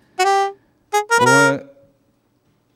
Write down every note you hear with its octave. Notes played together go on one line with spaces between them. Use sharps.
F#4
G4
G#4
A#4
B4
A#4